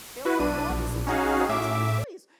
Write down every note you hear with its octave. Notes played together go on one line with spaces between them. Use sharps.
E4 F#4 B4
B1 D4 D#7
A#1
C#4 D#4 F#4 G#4 F5
A2 E5 D6